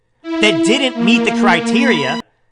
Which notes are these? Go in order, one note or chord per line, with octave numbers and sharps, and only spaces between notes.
E4
A#3
B5